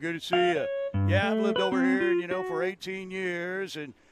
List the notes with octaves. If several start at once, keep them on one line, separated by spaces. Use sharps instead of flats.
F5
C#5
G2
A3
B4
C4
F4
F#4